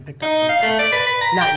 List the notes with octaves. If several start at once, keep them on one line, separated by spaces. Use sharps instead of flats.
D#4
F5
A3
D5
B4
B4
A#5
G5